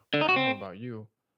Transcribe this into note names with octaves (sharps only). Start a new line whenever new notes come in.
D3
D#4
F#4
C4